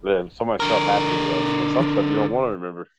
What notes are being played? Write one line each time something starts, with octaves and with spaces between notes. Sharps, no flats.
D3 A#4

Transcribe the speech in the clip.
Yeah, so much stuff happened. Yes, and some stuff you don't want to remember.